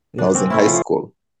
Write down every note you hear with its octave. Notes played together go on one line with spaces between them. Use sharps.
D4
C4 C#4
A3 C#4 E4
F3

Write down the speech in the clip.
when I was in high school.